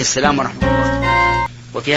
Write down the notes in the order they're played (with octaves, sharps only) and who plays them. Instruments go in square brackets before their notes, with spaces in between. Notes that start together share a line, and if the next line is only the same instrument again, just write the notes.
[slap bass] G3
[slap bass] A#1 G3 [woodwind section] C4 A#5 [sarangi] C#4
[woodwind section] F4 C6 [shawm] C5 [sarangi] A#5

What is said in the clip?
السلام ورحمة الله. وفي